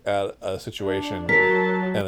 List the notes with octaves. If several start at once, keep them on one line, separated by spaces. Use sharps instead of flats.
D4
F#3 A#4 A5 B6